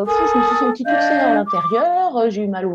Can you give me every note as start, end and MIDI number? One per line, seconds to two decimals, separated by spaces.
0.06 0.69 69
0.06 0.69 70
0.06 0.69 80
0.06 0.69 87
0.86 1.37 62
0.86 1.37 75
0.86 1.37 77
0.86 1.37 91
1.46 1.78 86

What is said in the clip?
Euh, fou, je me suis sentie toute serrée à l'intérieur, euh, j'ai eu mal au